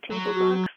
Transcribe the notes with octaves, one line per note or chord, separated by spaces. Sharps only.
F#3
G#4
F#4